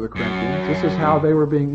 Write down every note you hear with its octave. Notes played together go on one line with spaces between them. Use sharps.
F#2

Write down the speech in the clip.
the Corinthians. This is how they were being